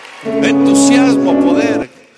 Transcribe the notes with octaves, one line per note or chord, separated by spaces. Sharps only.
C#3 A3
B3
G#3
B3
B2 C#4
C#4
D4
A2 F4